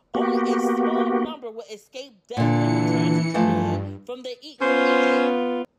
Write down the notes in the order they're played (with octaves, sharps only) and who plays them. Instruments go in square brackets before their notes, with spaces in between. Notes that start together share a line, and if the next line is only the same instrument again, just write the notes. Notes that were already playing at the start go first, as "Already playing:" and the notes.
[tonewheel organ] A#3 B3 F#4 G4
[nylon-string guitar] A#2 D3 [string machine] E3 C#7
[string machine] G2 [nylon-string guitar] E3 F3 A3
[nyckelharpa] B3 F4 [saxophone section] C#4 C5